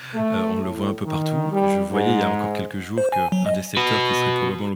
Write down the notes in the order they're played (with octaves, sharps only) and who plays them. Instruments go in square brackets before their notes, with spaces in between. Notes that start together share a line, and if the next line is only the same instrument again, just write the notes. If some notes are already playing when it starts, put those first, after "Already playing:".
[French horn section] A3
A2
D#3
G3
G#2
[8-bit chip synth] C5
G#5
F#3
D#5
[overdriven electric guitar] F#4 B4